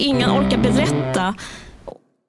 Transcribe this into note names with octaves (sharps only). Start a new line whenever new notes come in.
C3
G#3
G3
C2
C3 G#3
D3